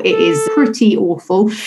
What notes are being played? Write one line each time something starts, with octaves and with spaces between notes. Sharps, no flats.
A4